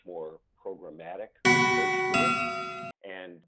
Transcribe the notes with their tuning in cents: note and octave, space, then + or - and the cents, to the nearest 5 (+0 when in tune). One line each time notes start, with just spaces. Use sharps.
F#4 +0 F#5 +40 B5 +0
F5 -40 D#6 +40